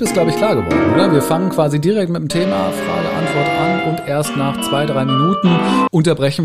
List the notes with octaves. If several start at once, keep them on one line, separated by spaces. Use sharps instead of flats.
A#3 F4 G#4
A4
F#3 D#4 E4 A#4 D5 D#5
C4 A#4 D5
G#3 D4 D5
G3 C#5 D5
D3 E3 G3 F5
G3 A#3 C#5
E4
A3
D5
G3 B3 E4 F#4 G4 A4
C4 D4 B4 C5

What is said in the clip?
ist, glaube ich, klar geworden, oder? Wir fangen quasi direkt mit dem Thema Frage-Antwort an und erst nach zwei, drei Minuten unterbrechen